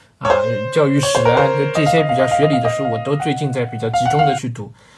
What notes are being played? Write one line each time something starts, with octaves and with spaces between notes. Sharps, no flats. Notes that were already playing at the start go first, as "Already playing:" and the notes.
C#5
C5
C#5
C5
A#4
C5
D#5
F5
D#5
F5
D#5
F5
D#5
F5
D#5
F5
F#5
F5
F#5
F5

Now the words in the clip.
啊、教育史啊，就这些比较学理的书，我都最近在比较集中的去读。